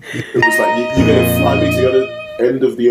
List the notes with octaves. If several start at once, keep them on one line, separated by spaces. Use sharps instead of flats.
D#5 A#5
F2 A#2